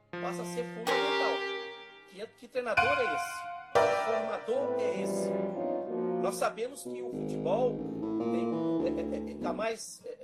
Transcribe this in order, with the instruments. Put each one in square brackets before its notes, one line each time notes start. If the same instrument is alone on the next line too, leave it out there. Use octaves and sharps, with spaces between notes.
[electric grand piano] F3
[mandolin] C#4 A#4 C6 [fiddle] G4 [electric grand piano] G5 G#5
[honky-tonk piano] F5 F#5 C6 F#6 D7 D#7
A#4 B4 D5 E5 G5
[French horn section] A2 B3 C4 B4
F#2 B2 E3 F3 G3
B3 C4 D4 D#4 F4 C#5
F3 A#3 F#4
[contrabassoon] B2
G#1
A1
A2
A#2
E3
D2
B1